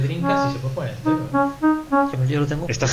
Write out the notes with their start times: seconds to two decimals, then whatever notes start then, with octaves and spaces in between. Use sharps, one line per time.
0.20 C#4
1.06 D#4
1.34 C#4
1.63 D#4
1.92 C#4